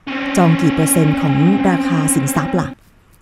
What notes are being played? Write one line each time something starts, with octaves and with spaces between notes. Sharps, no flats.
C4 C#4